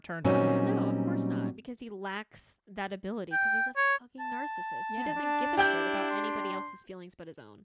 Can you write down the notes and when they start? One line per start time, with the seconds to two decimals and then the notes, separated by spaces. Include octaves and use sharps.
0.24 A#2 F#3 G3 C4 C#4 D#4
3.32 G5
3.77 C#5
4.19 A5
5.17 D4
5.57 E4 G4 G5 G6
6.10 C6